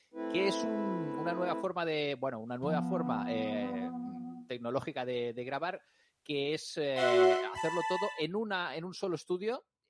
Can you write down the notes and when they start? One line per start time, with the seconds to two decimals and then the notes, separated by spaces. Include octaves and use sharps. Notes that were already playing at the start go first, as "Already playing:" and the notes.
0.14 A3 C4 E4 B4
2.62 F3 B3
6.96 F#4 E5 F#5 C6
7.55 A5 B5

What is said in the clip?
que es un, una nueva forma de, bueno, una nueva forma eh, tecnológica de, de, grabar, que es eh, hacerlo todo en una, en un solo estudio.